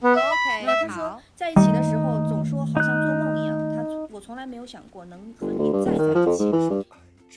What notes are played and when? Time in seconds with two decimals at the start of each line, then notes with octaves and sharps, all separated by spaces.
0.03 B3
0.16 E5
0.31 B5
0.68 E5
1.56 D#3 G3 A3 A#3 D#4
2.77 D#4 F#6
5.41 G1
5.58 D2
5.73 G2
5.85 D#1
5.99 D#3
6.15 F3
6.26 F2
6.39 G#2
6.53 E3
6.70 G2